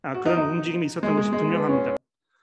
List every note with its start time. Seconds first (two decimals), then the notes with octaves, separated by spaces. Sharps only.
0.14 F#4
0.25 D#4
0.37 D#4
1.03 G#3
1.17 G#3
1.33 G#3
1.48 B3
1.69 C#4